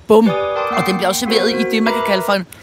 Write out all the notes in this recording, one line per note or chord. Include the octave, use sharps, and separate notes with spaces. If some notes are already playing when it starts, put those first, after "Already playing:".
G4 B4 D5 G#5 D#6
A#4 G5 A5 C6 D6 D#6
A#3 F#5 G5 C7
A#3 B3 F#4 A#4 C5
F#4
A#4 B4 E5 A#5 B5 D6